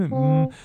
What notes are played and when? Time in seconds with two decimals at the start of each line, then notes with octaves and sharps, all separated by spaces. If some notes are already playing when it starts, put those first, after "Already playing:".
0.12 C4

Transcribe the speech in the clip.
Mm,